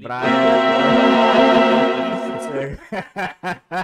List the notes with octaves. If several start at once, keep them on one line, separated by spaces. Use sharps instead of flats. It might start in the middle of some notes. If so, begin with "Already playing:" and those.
A#3 C4 F#4 A#4 E5